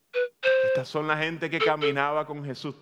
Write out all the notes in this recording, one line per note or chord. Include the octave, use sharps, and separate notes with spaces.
B4
C5
A4
A4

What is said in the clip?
Estas son la gente que caminaba con Jesús.